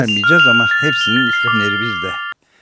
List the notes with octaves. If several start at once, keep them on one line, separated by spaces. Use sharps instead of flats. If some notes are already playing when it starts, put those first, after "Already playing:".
F7
F6
F7
F7
A6
A6
G7
A6
C7
D6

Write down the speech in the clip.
vermeyeceğiz ama hepsinin isimleri bizde